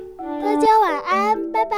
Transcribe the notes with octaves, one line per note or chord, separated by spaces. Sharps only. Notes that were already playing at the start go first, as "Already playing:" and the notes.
D4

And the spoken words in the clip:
大家晚安，拜拜。